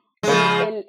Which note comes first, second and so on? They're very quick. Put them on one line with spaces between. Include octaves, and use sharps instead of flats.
G#3 C#3 F3